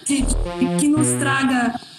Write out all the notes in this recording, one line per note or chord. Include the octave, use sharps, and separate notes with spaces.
D#1
F3
B2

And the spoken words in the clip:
De, de, que nos traga